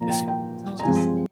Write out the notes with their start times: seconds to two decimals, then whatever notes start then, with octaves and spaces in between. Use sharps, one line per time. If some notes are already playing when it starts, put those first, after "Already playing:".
Already playing: A#2 F3 A#3 A#5
0.09 G5
0.28 G5
0.79 A#5
0.83 G2 F3 G#3 C4 G#5